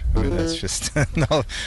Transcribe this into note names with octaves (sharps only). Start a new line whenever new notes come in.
A2
C#3
F3
E3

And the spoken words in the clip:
I mean, that's just not